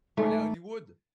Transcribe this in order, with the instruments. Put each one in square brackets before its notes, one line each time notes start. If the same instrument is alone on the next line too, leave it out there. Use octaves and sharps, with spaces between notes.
[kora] G#2 A3